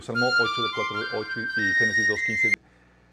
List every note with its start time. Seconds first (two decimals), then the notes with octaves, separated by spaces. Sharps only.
0.15 F6
0.44 D6
0.72 C6
0.94 F6
1.01 G6
1.47 G6
1.59 A#6
2.17 C7